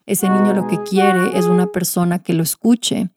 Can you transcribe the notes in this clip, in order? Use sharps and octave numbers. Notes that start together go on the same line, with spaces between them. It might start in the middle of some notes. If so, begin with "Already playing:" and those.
B2 G#3 D#4 F#4
G#4
F#4
G#4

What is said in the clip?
Ese niño lo que quiere es una persona que lo escuche.